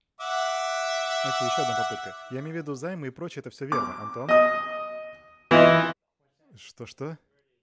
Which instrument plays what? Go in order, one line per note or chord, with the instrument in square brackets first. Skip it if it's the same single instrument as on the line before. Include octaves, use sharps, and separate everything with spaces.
[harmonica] E5 F#5 D6
[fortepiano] D6
D#5 D#6
E3 E4 F4 D#5